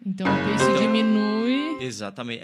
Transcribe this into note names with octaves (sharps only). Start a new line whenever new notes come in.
F#1 C#3
C4 G4 C5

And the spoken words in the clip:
Então o pace Então- diminui. Exatamente.